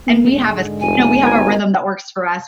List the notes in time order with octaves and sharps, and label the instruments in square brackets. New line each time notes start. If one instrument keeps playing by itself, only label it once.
[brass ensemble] G#2 D3 G#3
[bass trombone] F1 [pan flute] G#5
[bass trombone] G#1 [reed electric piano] B3 A#4 G#6